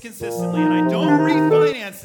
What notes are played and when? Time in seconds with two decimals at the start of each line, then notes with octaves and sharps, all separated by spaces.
0.20 A#2
0.36 F3
0.52 A#2 D#4
0.68 F3
0.85 C3
1.00 D#3 D#4
1.08 D4
1.16 C3 D#4
1.29 D4
1.33 D#3 D#4
1.49 B2 A4